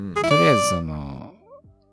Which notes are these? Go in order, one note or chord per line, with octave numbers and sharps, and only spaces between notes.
G#4
E4
D5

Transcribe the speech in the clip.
うん。とりあえずその、